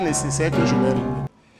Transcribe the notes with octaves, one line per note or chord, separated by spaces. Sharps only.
C#2
B2 G3 A#3 C#4
C#2